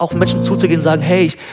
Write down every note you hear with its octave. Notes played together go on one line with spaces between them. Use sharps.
A#2 F3 A#3 C4 C5